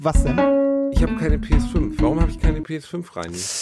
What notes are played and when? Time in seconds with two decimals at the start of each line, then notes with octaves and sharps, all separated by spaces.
0.15 C#4
0.26 B3
0.38 C#4
0.96 B3
1.07 A3
1.29 A3
1.52 B3
1.76 D#4
1.99 D#4
2.21 E4
2.44 D#4